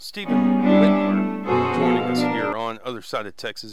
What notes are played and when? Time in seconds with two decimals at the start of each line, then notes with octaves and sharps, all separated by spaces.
0.24 G3 A#3 B3 C#4 D#4 G#4
0.60 G3 G#3 B3 C#4 D4 E4
1.08 A3
1.43 F#2 B2 F#4 G#4 A4 C5
1.76 B2 F3 A4 F5
2.16 D4 A#4